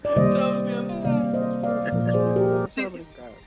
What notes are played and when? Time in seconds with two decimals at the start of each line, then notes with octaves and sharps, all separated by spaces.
0.05 D5
0.16 C3 D#3 G3 A#3 C5 D#5
1.04 C3 D#3 G3 A#3 D5 F5
1.34 C5 D#5
1.63 D5 F5
1.92 A#2 F3 A#3
2.07 D5
2.14 G#4 C5
2.36 G4 A#4